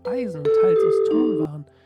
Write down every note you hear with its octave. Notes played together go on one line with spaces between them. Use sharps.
B4
A4
G4
D#4